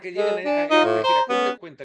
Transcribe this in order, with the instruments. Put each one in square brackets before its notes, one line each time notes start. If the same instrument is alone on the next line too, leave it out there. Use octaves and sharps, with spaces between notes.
[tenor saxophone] G#3 [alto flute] A4
[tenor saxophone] D4 [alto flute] G#5
[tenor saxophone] D#4 [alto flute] F4
[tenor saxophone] A2
[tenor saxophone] C5 [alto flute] A#5
[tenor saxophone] B3 [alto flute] C#4